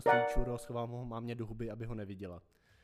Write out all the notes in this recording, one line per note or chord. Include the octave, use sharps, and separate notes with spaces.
A#4 D5 F#5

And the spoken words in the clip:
stojí čůro, schovám ho mámě do huby, aby ho neviděla.